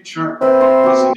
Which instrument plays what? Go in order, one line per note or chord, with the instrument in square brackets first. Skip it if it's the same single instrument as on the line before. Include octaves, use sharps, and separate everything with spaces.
[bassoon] C4 [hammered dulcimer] B4 E5
[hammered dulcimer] C5 A#5 C6
F#4 G4